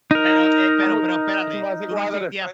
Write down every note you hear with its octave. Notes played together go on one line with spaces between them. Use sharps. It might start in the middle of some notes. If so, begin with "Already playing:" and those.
D#4 A#4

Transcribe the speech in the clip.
Pero, eh, pero, pero espérate, eso tú no existías años.